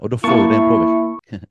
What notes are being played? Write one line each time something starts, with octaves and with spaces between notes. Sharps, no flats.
A#3 E4 A5 C#6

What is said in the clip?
Og da får jo det en, påvirk